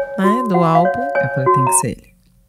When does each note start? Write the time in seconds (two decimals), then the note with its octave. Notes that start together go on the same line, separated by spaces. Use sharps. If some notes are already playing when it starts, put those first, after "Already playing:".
Already playing: C#5 G#5
0.24 F#4
0.54 F#4 F#5
0.75 F5
0.85 C#5
1.15 C#5 G#5
1.46 F#4
1.67 A#5